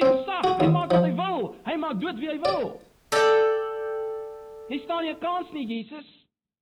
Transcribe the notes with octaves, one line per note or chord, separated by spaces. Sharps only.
C4
F#4
D#2
F3
D5
A4 D5 G5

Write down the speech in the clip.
die gesag. Hy maak wat hy wil. Hy maak dood wie hy wil. Jy staan nie 'n kans nie, Jesus.